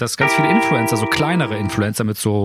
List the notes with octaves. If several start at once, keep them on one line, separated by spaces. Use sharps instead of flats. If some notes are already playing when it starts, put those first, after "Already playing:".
E4 G4 A#4